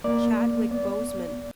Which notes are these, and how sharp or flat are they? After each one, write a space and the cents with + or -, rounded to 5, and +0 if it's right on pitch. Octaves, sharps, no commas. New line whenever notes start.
A#3 +10 D5 +0
B3 -20 D5 -25